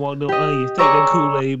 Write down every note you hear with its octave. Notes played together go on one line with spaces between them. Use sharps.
G4 D#5
G#4 C#5 D5 A#5 C#6 E6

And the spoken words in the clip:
want no onions. Take that Kool Aid